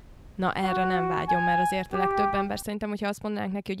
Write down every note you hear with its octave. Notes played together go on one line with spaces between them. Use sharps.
F#4
G#5
G4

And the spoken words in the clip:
na erre nem vágyom, mert azért a legtöbb ember szerintem, hogyha azt mondanánk neki, hogy